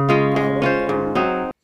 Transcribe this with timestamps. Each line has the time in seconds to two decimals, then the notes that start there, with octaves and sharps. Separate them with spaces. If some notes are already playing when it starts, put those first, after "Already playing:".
Already playing: C#3
0.09 G#3 C#4 F4
0.36 G#3
0.62 C#4 F4 C5
0.89 G#2
1.15 F#3 C4 D#4